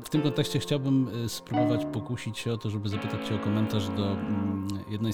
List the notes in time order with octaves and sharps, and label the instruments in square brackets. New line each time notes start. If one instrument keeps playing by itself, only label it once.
[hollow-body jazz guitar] F3 A4
[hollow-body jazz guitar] D2 F#5 [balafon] D4 D#5
[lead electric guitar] A3 C#4